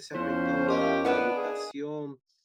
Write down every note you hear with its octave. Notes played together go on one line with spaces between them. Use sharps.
F2 F3 B3 C#4 E4 C5
G4 A#4 D#5 F5
B3 D4 B4 F#5
G#4